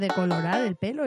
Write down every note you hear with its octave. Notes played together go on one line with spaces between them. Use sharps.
F#4 A4
F#4 A4
D4 F#4